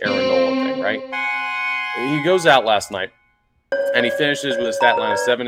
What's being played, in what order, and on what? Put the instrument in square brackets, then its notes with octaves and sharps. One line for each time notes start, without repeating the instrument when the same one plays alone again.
[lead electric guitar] C4
[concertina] F#5 G#5 C6
[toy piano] C#5
D5
C#5
A#5
B4
D5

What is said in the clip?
Aaron Nola thing, right? He goes out last night and he finishes with a stat line of seven